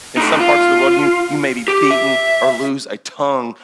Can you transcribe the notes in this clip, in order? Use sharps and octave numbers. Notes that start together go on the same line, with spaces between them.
A3 D#4
F4
G4
E5